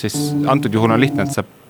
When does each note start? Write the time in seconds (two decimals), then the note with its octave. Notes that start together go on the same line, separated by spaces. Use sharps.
0.14 D3
0.34 D3
0.76 E3
0.90 D3
1.03 C#3
1.17 C#3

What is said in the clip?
siis antud juhul on lihtne, et sa